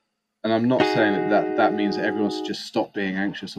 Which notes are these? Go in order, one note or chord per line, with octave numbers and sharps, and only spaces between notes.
D#4 F#4 G#4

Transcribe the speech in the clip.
and I'm not saying that that, that means that everyone should just stop being anxious